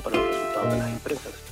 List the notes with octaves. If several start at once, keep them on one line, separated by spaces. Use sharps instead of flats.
F4 G4 A4 E5
A#2 A#4 D#5